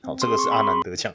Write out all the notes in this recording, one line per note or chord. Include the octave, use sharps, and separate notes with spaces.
C4
C6
G#4
C#6
C4 B5
C6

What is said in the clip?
好，这个是阿南德讲。